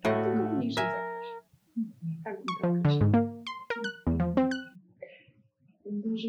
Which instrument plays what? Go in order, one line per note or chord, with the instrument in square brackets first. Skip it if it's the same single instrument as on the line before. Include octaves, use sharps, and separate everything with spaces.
[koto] A2 D#5 [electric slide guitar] A3 F#4
[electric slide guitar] A#4 [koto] E5 G#5
[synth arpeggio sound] C#6
F3
D3
G#2
A#3
C6
A#4
F#6
E2
F3
C4
F#6